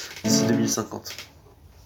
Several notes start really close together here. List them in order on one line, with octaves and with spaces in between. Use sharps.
A3 F3 C#3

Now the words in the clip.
d'ici 2050.